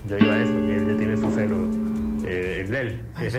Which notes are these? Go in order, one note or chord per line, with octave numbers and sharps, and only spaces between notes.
A3 D4 G4 G#4 C#5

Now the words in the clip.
Yo iba a eso, que él ya tiene su celu Eh, es de él, Ah, es sí.